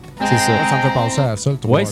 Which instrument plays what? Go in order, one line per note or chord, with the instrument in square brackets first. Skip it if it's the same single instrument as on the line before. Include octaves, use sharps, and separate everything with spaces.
[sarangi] G#3 [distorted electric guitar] C4 [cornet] G5 [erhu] A#5